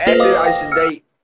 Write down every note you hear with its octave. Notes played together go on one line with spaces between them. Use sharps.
A#3 F4 A4 B4 C5
D#5 F5 D6 D#6
F5 G5 A#6
E6 F6 C#7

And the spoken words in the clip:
Actually, I should date